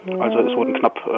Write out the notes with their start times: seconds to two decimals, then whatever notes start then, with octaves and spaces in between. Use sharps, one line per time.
0.04 F#3
0.23 A3
0.42 B3
0.60 C4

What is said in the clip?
Also es wurden knapp